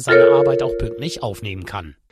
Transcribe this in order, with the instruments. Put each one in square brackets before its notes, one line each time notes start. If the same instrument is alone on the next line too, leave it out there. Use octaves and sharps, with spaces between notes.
[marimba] F4 A4 A#4 C#5